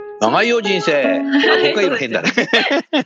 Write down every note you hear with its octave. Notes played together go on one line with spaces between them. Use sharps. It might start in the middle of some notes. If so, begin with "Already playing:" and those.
Already playing: G#4
E4
G#4
C#4 E5
F#4 A4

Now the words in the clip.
長いよ、人生。あ、はい僕が今変だね。